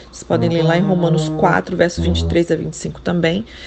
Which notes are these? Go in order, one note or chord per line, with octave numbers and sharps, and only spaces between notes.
A#2
D#3
E2